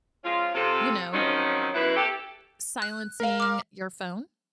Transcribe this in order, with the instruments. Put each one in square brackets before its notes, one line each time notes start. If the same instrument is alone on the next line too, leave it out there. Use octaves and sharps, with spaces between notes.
[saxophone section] F3 G#3 C#4 F4
C3 F4 A4
D#3 F3 F#3 C4 C#4 D#4
F#2 B2 E4 B4
G4 A4
[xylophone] F#6
[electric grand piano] A#4 F5
[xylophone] D6 F6